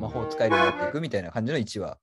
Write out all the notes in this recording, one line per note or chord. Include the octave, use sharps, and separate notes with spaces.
D#3
E4 F4 B4 G#5 C#6
F3 D4